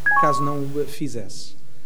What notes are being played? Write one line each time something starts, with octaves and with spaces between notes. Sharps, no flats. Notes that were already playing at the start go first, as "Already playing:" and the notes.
G#6
G#5
C#6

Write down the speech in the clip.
caso não o fizesse.